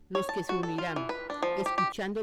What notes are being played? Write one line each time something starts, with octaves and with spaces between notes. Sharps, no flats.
C#5
A5
F#4
A4
F4
E3
B4
D4
F3
G4
G4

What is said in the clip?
los que se unirán, escuchando